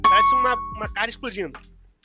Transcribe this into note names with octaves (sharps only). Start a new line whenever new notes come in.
C#6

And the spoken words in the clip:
Parece uma, uma carne explodindo.